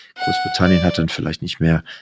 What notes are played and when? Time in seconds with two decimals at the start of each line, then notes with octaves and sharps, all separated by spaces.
0.17 F#5
0.62 D5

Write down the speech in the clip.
Großbritannien hat dann vielleicht nicht mehr